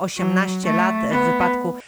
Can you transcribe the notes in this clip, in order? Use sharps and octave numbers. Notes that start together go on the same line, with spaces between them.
F#3
A3
B3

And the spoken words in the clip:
18 lat w wypadku